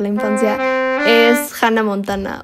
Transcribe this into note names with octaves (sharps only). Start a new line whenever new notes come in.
C4
C4
D4